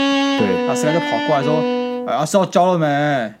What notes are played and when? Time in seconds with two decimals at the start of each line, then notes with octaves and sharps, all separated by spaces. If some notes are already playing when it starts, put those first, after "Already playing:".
Already playing: C#4
0.39 B3
0.88 D4
1.39 B3